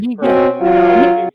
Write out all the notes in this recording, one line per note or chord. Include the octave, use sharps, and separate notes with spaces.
B2 C4 C#4 F#4
F#3 F4